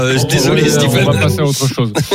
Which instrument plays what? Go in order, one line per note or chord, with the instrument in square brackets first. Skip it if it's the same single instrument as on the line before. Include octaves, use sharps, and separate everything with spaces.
[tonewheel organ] C#3 A4
F#3
G4 B4
A3
B3 A4
B2 A4 C#5
G3 G4 B4
G2
F#3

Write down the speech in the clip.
euh, désolé, ouais, Stephen. On va passer à autre chose.